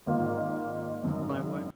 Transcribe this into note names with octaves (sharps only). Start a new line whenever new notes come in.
G#1 G#2 D#3 A#3 F4
G#1 F#2 D#3